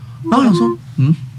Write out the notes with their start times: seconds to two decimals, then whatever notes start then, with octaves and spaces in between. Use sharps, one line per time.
0.24 E4
0.33 B3
0.42 G#3
0.51 F4